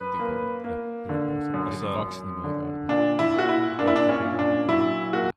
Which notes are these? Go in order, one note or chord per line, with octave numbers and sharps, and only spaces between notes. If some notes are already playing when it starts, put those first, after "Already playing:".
Already playing: F#2 B4
A#3
A#3
D3
F#2
F#2
D3
A#2 D4
E4
A#2 F#4
E4
A#3 D4
E4
D4
C#4
A#2
D4
F#3 E4
A#3 F#4